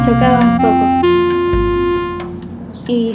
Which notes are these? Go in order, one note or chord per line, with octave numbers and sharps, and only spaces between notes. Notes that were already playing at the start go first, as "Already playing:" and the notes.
Already playing: A#3
C4
F4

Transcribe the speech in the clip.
chocaba un poco. Y